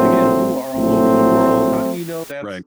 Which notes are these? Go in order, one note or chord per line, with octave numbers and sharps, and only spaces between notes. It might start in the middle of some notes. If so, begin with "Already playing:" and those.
Already playing: A#1 A2 F#3 A3 C4
A#1 A2 F#3 A3 C4